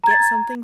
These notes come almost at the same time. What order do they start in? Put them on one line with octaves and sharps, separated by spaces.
A#5 G#6 A6